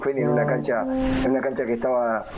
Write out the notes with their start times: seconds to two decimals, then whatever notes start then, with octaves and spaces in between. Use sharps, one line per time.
0.18 D3
0.80 C4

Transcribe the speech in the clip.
Feni en una cancha, en una cancha que estaba